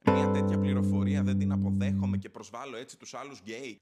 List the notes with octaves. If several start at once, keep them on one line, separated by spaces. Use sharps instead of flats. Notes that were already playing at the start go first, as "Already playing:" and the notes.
G2 C4 A4 B4